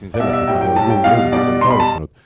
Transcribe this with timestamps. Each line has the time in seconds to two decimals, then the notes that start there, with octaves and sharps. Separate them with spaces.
0.14 D5
0.20 B2 G3 E5
0.29 D5
0.33 E5
0.47 A2 G3 G5
0.61 G5
0.75 A2 G3 A5
0.90 G5
1.04 B2 G3 F5
1.32 B2 G3 D5
1.61 B2 G3 C6
1.70 B5
1.80 A5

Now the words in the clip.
siin sellest, et nad ei ole kuhugi jõudnud ja midagi saavutanud.